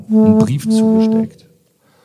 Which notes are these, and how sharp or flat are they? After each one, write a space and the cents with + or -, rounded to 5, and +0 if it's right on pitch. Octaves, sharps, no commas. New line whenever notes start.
A3 -20
A3 +5